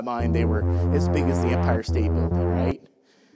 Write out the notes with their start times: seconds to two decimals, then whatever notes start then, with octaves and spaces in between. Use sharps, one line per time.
0.20 E2
0.62 F2
1.88 E2
2.31 F2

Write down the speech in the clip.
mind they were as big as the Empire State Building, right?